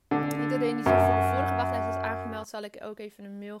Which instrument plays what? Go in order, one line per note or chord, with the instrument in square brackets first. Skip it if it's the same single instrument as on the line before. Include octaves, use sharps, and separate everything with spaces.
[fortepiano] D3
F#2